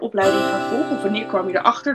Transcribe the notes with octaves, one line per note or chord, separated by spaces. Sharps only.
C3 C4 D4 E4